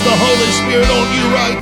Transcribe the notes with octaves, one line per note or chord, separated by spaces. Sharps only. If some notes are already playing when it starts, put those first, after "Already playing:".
Already playing: E3 G3 D4
E3 G3
C4
E3 G3 A3